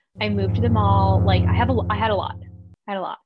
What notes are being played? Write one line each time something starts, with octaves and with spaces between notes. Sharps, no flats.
F2 G#2